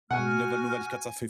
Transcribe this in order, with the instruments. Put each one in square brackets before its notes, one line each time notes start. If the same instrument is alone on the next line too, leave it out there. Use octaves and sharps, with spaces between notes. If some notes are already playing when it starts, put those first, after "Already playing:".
[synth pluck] B2 [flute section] F#4 F6 [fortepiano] F#5 [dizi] G#5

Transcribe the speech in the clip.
nur, weil, nur weil ich gerade sage, für